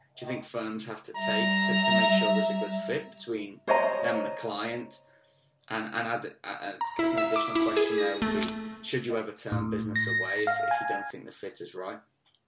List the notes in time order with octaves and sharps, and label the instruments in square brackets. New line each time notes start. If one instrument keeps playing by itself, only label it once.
[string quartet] G3 E5 [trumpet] A#5
[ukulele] C5 C#5 D#5 A#5
[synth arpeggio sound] A#5
E4
E5
D6
E4
G#4
A#6
A3
[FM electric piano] A2
A#6
F5
G#5